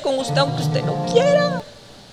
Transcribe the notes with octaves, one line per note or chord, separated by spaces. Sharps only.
A#3
D3 D#3
B2
D3 D#3
D3
F3
G#3
A#3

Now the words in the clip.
con usted aunque usted no quiera.